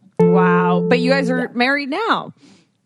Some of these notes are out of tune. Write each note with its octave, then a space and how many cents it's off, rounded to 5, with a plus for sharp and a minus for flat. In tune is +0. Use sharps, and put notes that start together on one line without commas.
F3 +0 A4 +0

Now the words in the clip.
Wow. But you guys are married now.